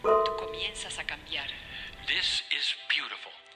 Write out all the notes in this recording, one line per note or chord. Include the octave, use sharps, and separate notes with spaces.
F#4 A4 A#4 E5 C6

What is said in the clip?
Tú comienzas a cambiar. This is beautiful,